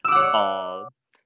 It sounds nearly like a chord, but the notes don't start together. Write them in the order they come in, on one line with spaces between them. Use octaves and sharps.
E6 D6 F#5 C#5 D5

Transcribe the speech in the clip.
哦，